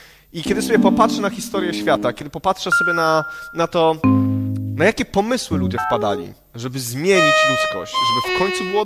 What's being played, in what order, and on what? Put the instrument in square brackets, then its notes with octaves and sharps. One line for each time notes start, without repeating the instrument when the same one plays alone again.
[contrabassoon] C2
[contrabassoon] D3 [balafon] G3 A#3 B3
[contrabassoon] G#2
[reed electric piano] F6
[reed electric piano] G#2 [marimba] C4
[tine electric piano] F#2 F#3
F#5 A5 E6 G6
G#4
[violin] D#5
C6
F#4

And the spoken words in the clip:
I kiedy sobie popatrzę na historię świata, kiedy popatrzę sobie na, na to, na jakie pomysły ludzie wpadali, żeby zmienić ludzkość, żeby w końcu było